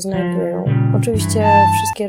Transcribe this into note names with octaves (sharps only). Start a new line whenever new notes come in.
F3
A#2 C#3 G3
G2 E3
A5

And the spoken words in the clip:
znajdują. Oczywiście wszystkie